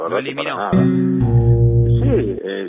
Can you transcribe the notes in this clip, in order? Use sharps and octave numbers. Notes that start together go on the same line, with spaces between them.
C3 F#3
B1 A#2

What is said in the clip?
verdad que para nada. Sí, eh,